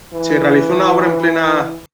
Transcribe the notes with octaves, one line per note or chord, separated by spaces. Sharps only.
E3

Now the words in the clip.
se realizó una obra en plena